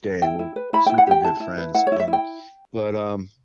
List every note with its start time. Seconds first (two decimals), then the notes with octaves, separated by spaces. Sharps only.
0.22 E4 G5
0.39 E4
0.56 B4
0.73 E4 B5
0.86 E4 G5
0.98 F#5
1.07 G4 G5
1.24 E4 A5
1.40 E4
1.58 B4
1.74 E4 F#5
1.87 C#5
1.92 E4
2.00 E5
2.08 E4
2.13 G5